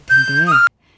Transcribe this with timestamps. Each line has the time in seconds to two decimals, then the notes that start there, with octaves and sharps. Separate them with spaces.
0.10 G6
0.47 D#6
0.52 F6